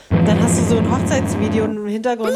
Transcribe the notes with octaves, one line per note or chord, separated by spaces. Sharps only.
F2 G#2 E3 F3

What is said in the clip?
dann hast du so ein Hochzeitsvideo und im Hintergrund.